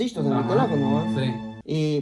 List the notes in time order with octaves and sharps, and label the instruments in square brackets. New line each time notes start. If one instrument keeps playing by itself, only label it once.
[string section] A2 A5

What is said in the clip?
istos en mi teléfono, ¿va? Sí. Y